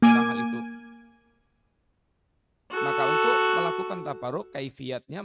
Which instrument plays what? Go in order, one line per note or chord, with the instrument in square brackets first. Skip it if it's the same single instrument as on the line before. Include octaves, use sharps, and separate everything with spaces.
[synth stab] A#3 G#5 D6 G#6 D#7
[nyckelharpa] F#4 A4